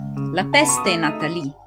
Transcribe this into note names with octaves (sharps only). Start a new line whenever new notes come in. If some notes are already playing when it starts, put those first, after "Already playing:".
Already playing: C#2
C#3
C#3
A5
B3 B5
C#6
D#6
A3 E6
D#6
D#4
D#6